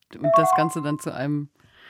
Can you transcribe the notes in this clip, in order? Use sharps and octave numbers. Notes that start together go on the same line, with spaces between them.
E5
C#6
F#5
C6